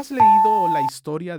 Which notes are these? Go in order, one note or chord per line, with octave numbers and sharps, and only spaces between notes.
A5